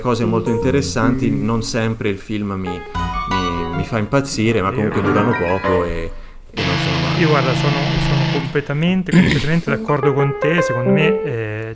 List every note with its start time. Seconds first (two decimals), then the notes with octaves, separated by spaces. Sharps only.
0.23 F3
0.46 A#4
0.62 F2
1.03 C3
1.23 C#3
2.66 G#4
2.95 G#1 F2 D#5 F#5 B5
3.14 F#1 C#6 D6
3.31 C#5 F#5 B5 F#6
3.57 F#4 G#4
3.73 D#3 F5
4.91 D2 G2
5.03 G1 B2 D3 G#4 D6 F6
5.16 G#2 C3 F#3 A#5 G6
5.31 B5 A#6 D7
5.46 B5 G#6 D#7
5.64 F#2 B4 D5 C6 A#6
6.58 C#3 E3
9.68 A3
9.88 D6
10.03 G#4
10.20 G#4
10.42 C5
10.58 C5
10.86 G3
11.01 A4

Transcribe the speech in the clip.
cose molto interessanti. Non sempre il film mi, mi, mi fa impazzire, ma comunque durano poco e e non sono male. Io guarda, sono, sono completamente, completamente d'accordo con te, secondo me eh,